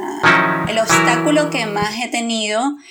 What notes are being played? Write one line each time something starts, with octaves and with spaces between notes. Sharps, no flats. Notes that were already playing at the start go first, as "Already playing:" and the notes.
D#3 F3 F#3 C#4 D#4 E4
E3 F#3 E4 A#4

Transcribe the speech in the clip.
el obstáculo que más he tenido